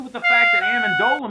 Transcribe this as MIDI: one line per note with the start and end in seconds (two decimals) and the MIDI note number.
0.24 0.59 77
0.62 1.16 78